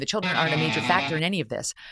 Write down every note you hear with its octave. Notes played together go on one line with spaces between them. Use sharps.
F#3
E3
C#3
B2
A2
B2
C#3